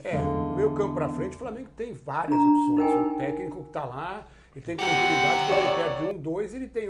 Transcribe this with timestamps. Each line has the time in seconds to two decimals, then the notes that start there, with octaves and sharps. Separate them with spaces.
0.11 E2 D3 G#3 D#5 F5
2.28 D4 A#5
2.77 D#4 A#4 G5 G#5
4.79 G4 A#4 F#5
5.49 C#5 D5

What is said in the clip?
é, no meu campo para frente, o Flamengo tem várias opções. O técnico que está lá, ele tem tranquilidade, quando ele perde um, dois, ele tem